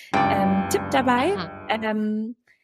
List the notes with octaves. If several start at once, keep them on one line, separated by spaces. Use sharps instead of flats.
F#1 C#2 G2 D5 G5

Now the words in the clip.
ähm, Tipp dabei. Mhm. Ähm,